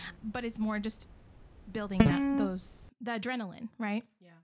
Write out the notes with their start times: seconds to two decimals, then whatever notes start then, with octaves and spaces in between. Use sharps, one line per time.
2.00 A3
2.05 C#3
2.10 C#4